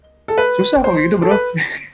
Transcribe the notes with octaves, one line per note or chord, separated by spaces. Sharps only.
A4
B4
C5
A4
B4